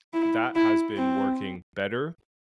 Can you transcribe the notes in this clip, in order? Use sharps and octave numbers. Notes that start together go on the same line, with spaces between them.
E4
E4
C4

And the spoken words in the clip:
that has been working better